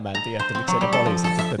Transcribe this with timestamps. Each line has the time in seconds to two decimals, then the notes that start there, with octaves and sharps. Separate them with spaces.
0.15 A#5
0.39 C5
0.55 C4
0.68 F#3
0.81 G3
0.93 A4
1.06 F3
1.24 A4
1.39 E5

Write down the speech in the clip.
mä en tiedä, että miksei ne poliisit sitten